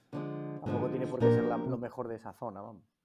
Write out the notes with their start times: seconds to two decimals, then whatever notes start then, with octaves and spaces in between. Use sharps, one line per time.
0.13 D3 F3 G#3
0.66 G#2 D3 F3 G#3
1.20 A#2 F3 A#3 D4 G4 A#4
1.66 C3